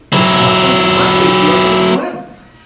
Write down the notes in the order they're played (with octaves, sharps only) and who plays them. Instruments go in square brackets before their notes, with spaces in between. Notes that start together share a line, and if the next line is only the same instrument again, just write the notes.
[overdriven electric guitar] F#3 E4